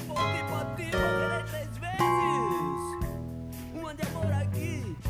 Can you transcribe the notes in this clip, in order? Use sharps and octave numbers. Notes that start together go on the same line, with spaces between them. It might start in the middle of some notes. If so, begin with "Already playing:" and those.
G#2 C#4 G#4 E5 C6
F#3 A#4 D5 D#5
F4 G#5 C6 C#6
G2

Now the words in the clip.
por ti, por ti, morrerei três vezes. Uma de amor aqui,